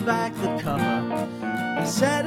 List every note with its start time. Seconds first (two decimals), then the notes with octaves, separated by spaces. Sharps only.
0.11 F3
0.44 A#3 D#4
0.77 F3 G5
1.10 A#3 D#4
1.43 A2 F#5
1.77 E3 A3 D4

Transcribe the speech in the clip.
back the cover. I said